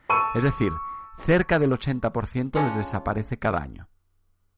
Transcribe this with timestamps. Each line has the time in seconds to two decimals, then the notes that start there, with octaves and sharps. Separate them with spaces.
0.09 A5 C#6 E6 D#7
2.55 G#3 C#4 D4 F4